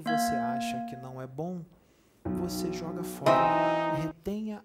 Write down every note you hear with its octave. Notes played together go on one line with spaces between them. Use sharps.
A#3 F5 G#6
B1
E3 C4 D#4 D#5 E5